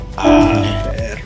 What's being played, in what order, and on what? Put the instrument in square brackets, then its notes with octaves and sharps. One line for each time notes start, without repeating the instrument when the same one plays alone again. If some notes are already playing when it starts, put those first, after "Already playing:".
[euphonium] D4 [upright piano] E4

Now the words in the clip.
Ah, perro.